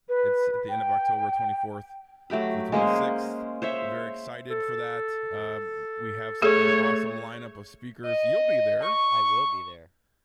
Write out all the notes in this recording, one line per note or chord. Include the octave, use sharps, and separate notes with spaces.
B4
G5
F#3 A3 G4 B5
G#3 A#3 C#4 C5
C5 C#5 E5
A4
A3 G#4 A4 C#5
D#5
C#6